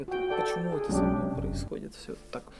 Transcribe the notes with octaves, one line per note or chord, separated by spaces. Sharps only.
F#4 G5
A4 D5 G5
G#4
B1 F#3 G#3 C#4 D4 G4
C3
F#1